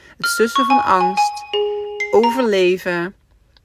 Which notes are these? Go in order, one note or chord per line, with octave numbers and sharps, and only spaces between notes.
F6
C#6
G#5
G#5
G#5
G#4
C7
A#5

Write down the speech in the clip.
het sussen van angst, overleven,